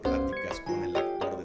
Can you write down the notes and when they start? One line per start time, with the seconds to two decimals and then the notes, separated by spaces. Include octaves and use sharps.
0.05 C2 G3 B3 C#4 C5 F5
0.33 G#6 C#7
0.51 E3
0.66 D#3 F#3 F4 G#5
0.95 G4 A4 C#5 D#5
1.21 F3 G3 G#3